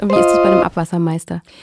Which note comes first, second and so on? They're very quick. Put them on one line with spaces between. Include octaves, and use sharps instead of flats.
C5 D#5 F4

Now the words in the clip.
Und wie ist es bei dem Abwassermeister?